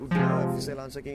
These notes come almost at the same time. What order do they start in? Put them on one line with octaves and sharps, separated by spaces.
F3 G#3 C3